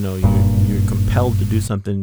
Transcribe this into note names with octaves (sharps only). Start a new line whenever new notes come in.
F#1 G2 A#2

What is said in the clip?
know, you you're compelled to do something,